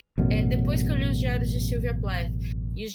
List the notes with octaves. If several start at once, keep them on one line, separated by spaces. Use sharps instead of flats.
A1 F#2 B2